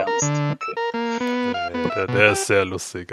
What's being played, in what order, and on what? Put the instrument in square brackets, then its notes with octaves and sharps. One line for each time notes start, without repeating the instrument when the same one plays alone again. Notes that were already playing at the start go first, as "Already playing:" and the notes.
[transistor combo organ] A#4
D3
E6
A#4
A#3
B3
F5
B3
E5
B2
G4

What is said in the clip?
ernst? Okay. nee, der, der ist sehr lustig.